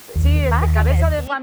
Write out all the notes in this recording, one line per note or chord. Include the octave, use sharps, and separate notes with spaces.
D#2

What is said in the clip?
sí, este, cabeza de ícono.